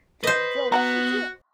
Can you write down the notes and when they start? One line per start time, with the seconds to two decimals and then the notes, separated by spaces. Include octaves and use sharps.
0.23 B4 C5 D#5
0.72 B3 F#4 F#5 A5 A#5